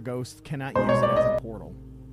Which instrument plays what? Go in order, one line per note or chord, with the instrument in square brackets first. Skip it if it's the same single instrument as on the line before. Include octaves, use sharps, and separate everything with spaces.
[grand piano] C2 B2 G#3 B3 C5
C#5
D5
D#5